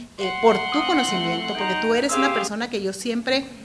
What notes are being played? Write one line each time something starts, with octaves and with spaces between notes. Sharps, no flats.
F#5 C6
C4 F5 D#6
F3 A3
D#4 G5 A#5
G4 G#4 C5 F5 E6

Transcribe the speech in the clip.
eh, por tu conocimiento, porque tú eres una persona que yo siempre